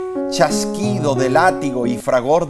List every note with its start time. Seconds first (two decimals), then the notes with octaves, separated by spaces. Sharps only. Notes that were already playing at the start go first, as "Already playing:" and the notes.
Already playing: F#4
0.15 C#4
0.50 G#3
0.83 B2
1.16 F#4
1.49 C#4
1.83 G#3